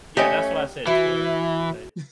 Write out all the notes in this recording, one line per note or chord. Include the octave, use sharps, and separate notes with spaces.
A3 C#4 G4 D#5 G5 D#6
E3 E4 F#4 E5